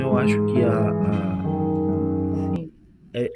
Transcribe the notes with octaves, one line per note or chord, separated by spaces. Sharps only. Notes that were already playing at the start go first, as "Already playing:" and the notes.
Already playing: G#2 E3 G#4
G#2
E3
F#2
D#3
F#2
D#3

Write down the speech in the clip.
eu acho que a, a é,